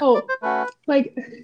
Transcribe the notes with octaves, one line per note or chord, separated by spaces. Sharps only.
D5
C5
A3 C#4 F#4 B4